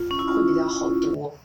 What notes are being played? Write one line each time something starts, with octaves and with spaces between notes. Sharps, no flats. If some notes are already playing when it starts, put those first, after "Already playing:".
Already playing: F4
C#4
E4
F4